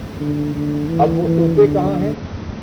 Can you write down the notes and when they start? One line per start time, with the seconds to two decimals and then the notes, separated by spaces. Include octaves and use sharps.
0.20 D3
0.55 D3
0.89 E3
1.24 E3
1.57 D3